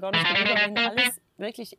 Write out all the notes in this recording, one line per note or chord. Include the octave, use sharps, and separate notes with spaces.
E3
F3
G3
G#3
G#3
A#3
B3